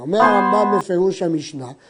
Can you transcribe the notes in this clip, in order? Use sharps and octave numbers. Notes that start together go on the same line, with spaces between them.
B3 C5 G#5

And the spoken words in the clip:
אומר הרמב"ם בפירוש המשנה,